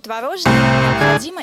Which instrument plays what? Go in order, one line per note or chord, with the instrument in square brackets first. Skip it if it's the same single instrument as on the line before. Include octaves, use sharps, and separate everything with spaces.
[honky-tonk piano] C2 A2 [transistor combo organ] C3
[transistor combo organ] D3 G#4